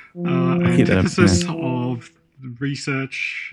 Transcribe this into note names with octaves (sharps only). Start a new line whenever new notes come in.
F3
F3
E3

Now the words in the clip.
Uh, keep that up, antithesis of research.